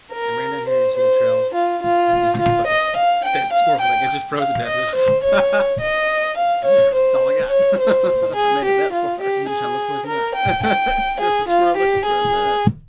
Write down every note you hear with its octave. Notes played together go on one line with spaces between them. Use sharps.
A#4
C5
C5
F4
F4
F4
D#5
F5
G5
F5
G5
F5
D#5
C5
C#5
D#5
F5
C#5
C5
C#5
C5
G#4
G4
F4
G4
G#4
A#4
G5
G5
G#4
F4
G4
G#4